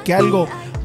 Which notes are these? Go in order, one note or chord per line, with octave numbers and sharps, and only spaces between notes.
C3 F4 D6